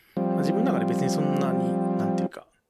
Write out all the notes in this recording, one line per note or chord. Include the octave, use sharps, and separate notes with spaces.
F3 G3 C4